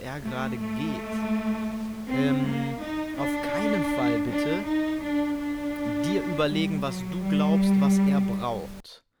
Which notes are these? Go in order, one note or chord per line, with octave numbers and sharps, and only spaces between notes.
A3
A3
C4
A#3
D#4
D4
D4
D#4
D4
D4
G3
F#3
G3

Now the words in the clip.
er gerade geht. Ähm, auf keinen Fall bitte dir überlegen, was du glaubst, was er braucht.